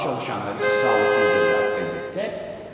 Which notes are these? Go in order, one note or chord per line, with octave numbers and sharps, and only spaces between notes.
G#4 C5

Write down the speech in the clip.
çalışanları ki sağlıklıdırlar elbette,